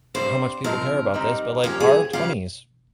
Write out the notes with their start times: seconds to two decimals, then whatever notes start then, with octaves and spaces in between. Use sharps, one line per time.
0.14 G2 G3 C4 C5
0.64 C3 F3 C4 D#4 A#4
1.14 G#2 G3 C4 D#4
1.63 F3 A#3 C#4 G4 A#4
1.80 G#4
2.13 C#3 G3 F4